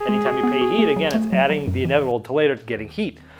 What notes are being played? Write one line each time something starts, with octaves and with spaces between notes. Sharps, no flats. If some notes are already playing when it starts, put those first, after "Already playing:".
Already playing: G#4
G#3
F#4
B3
F#4
A3
F#3
A3
F#3
F#3
F#2
E3